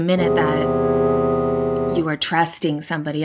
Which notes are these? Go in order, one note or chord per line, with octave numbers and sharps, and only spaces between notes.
E2 C3 G#4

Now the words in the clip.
minute that you are trusting somebody